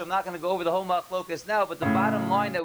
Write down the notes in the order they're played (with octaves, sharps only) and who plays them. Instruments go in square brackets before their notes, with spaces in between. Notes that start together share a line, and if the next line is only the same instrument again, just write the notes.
[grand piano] A2 C#3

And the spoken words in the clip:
I'm not going to go over the whole machlokas now, but the bottom line that